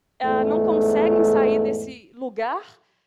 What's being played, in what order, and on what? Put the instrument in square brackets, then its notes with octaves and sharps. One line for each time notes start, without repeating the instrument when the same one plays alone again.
[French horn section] E2 G#2 A3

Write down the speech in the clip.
ah, não conseguem sair desse lugar